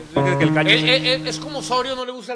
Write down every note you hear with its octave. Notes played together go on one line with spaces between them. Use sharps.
C#3
D#3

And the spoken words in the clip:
Es que el cacho Eh, se- eh, eh, es como Osorio no le gusta a